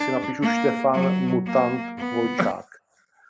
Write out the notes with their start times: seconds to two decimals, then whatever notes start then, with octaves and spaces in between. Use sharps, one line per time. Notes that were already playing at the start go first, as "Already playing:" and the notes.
Already playing: D4
0.41 A#3
0.93 F#3
1.46 A#3
1.98 B3